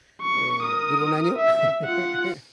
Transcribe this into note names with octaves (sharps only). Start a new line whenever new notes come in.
C#6
A#4 D#6
E5
F4 F#5